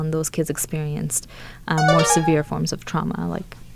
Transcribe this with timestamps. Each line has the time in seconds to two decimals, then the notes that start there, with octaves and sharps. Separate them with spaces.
1.78 F#5
1.88 D5
1.99 A#4
2.10 G#5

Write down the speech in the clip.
And those kids experienced um, more severe forms of trauma, like